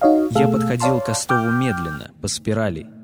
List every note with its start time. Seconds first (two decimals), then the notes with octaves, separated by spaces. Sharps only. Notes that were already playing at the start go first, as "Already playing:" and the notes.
0.01 D#4 F#4 C#5 D#5 F5
0.35 B2 A3 G#4 A4 F5 E6
0.80 C#5 D5 F5 A5 C6
1.29 G5 D6 F6 G6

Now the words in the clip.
Я подходил к Остову медленно, по спирали,